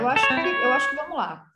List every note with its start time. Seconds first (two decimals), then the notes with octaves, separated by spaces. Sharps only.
0.16 A4
0.23 C#5
0.30 C4
0.37 E4
0.44 C#5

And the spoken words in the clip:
eu acho que eu acho que vamos lá.